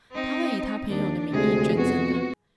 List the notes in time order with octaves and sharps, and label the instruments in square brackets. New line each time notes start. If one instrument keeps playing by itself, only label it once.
[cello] C4 D#4
[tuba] D#2 [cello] D4
[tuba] D2 [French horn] C3 [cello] G#3 G#4
[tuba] F2 [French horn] B3 [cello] F#4